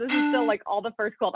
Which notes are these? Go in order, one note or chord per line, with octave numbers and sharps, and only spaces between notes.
D4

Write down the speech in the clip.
This is still like all the first quilt.